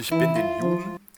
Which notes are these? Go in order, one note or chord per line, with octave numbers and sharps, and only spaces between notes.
E3 E4
F4
F3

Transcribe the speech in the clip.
ich bin den Juden